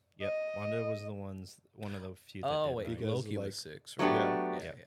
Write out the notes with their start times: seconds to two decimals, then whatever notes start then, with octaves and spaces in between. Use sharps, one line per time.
0.22 D#5
3.99 F#3 A3 B3 D4 G4